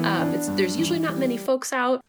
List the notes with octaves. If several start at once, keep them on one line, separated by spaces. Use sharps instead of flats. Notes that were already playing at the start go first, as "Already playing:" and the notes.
Already playing: E3 B3
D4
G2
E3
G3